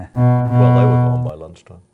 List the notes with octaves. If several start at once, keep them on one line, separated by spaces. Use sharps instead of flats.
B2
B2